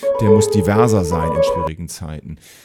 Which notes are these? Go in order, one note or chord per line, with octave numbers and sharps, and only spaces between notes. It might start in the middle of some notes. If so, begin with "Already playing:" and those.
C#5
B4
A4
G#4
A4
B4
D5
C#5
B4